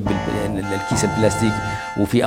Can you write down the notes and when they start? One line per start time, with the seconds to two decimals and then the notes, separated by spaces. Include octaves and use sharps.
0.06 A1 F#2 F#3 D4
0.63 C4 F5 A5
0.91 D1 G1 D#3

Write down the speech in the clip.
بالكيس البلاستيك وفي